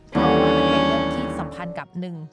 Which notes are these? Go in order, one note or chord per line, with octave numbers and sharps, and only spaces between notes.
D#2 D3 E3 G3 C#4 A4